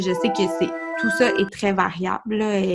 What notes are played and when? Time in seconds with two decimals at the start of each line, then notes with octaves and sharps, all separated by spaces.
0.02 B4 B5
0.13 A5
0.18 E4 G5
0.33 E4 A5
0.48 B4 E5
0.59 E4 G5
0.71 E5
0.80 E4
0.94 E4 G6
1.10 E4
1.25 G4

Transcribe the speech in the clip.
Je sais que c'est tout ça est très variable